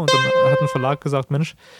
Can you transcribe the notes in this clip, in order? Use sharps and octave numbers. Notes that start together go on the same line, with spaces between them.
C5